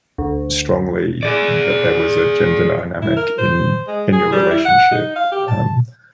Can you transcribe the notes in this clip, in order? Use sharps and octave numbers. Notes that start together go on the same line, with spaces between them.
D2
G#4 D5
E4
A#4
C5
G#3
G#4
G3
E4
F#5
D#4
F5
G4
A5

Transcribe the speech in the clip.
strongly that there was a gender dynamic in in your relationship, um,